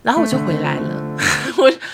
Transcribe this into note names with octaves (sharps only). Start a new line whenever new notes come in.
A3
D3
C4
F3
A3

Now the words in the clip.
然后我就回来了，我